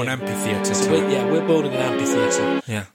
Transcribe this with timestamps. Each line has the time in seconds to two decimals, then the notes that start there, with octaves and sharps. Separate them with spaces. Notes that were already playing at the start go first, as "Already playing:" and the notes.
0.16 D3 G3 A#3 D5
1.70 F3 G#3 C#4 D#5
2.09 B4